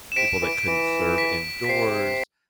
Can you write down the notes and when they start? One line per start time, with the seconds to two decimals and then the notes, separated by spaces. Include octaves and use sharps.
0.12 E7
0.16 C3 B6 D7
0.42 E3
0.68 E3
1.18 B6
1.64 B6
1.68 C3 C7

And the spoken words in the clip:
people that couldn't serve indoors,